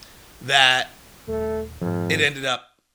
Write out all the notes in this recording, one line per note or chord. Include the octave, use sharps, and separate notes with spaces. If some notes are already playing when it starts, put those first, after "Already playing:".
D#1 A3
F2 G#2 F3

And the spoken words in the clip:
that it ended up